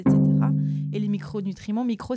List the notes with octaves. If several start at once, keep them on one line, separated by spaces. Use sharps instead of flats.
D3 G3 C4